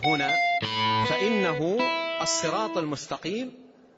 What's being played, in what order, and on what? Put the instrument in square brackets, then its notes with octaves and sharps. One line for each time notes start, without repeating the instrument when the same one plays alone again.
[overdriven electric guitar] F#5
F5
A2 B5
B3
E4